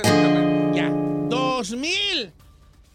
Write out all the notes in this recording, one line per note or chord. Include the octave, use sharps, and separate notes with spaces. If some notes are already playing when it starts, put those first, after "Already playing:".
D3 F3 G#4 D#5 G#5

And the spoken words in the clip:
al internet. ya, dos mil